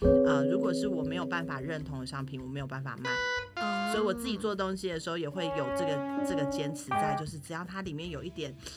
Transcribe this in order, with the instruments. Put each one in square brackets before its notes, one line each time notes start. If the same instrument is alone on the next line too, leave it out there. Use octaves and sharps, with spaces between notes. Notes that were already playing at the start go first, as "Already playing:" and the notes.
[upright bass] E3 C4 [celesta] G#4 B4 C#5
[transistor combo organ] B4
F4
[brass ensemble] C#4
[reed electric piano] D4
[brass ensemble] G#3 [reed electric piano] G5 D6